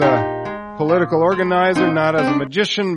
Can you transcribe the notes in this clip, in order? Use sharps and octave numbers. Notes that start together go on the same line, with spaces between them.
A#2 D#4 G4
G#3
A#2
G#3
A#2 C4 D#4
G#3 C4
D4